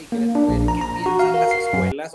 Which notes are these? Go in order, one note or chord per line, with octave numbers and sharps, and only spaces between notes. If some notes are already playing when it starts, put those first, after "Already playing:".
A#3
D4
A#1
A#5
A#5
F#4
F5
A#4
C7
F#2